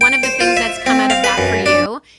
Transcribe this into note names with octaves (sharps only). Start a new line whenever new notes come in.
G5
C5
F4
E5
C4
F5
B4
F#2
D4